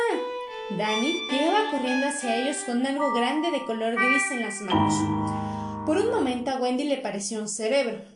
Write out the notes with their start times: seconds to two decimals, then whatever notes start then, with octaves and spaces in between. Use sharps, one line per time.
0.11 B4
0.50 A4
0.86 D6
1.29 D4
1.87 G#5
2.21 G4
2.98 A#5 D6 B6
3.97 G4 D6
4.70 D#2 G#2 D#4 A#5 B5 G7